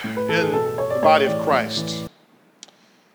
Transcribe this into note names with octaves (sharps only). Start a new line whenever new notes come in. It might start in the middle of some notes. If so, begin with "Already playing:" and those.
A2
B4
E3 A4
G#4
B2 A4
A4
C#5
D5
A2 C#5
E3 D5
A2
E3